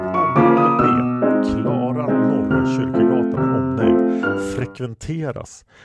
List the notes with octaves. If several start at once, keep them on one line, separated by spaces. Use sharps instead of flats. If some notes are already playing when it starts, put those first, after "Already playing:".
Already playing: F#2
C#6
C#3 F3 A#3 D6
D#6
B2 E6
G#3 C4 D#4
B2
G#3 C4 D#4
C3 F6
F3 A3 C4 F4
C3 E6
F3 A3 C4 F4
G2 F6